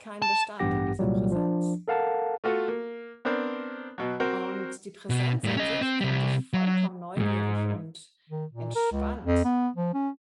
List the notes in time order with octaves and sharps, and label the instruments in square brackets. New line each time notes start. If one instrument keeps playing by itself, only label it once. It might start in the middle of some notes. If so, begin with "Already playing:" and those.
[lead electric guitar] A5
[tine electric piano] A1 G2 B3 G4 F#5 A#6
C2 A#2 F#3 G3
F3 D4
A4 A#4 F5 F#5 A5
[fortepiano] A3 F4 F#4 A4
A#3
B3 C4 D4 A#4 C5
B2 F#3
C4 F#4 A#4 C5
[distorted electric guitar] B2
A2 G3
C#4 D#5
C4
C3 G3
F#3
[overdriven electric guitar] D#2 G#2
[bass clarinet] D#3
A#2
A#4
C#2
F2
B3
F3
C#4